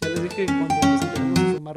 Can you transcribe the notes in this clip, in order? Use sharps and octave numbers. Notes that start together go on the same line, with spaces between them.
B4
D2
A5
C#4
G5
C#4
F4
C3
F#3